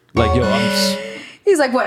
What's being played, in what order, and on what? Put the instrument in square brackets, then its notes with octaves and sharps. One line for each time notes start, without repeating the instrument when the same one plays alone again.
[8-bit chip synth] E2 F#5 [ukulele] C#5
[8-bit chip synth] G3 F#6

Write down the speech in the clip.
Like, yo, I'm. He's like, what?